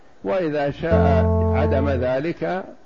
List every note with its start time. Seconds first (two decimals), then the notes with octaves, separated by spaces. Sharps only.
0.91 F2 A3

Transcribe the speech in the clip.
وإذا شاء عدم ذلك